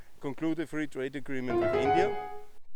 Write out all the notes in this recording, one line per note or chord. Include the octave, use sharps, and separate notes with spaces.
F4
E5
G#4
F#5
G#4